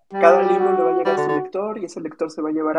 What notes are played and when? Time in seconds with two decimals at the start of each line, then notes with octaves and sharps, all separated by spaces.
0.13 G3 G4
0.59 F#4
1.05 G3 F#4
1.17 D3
1.29 D3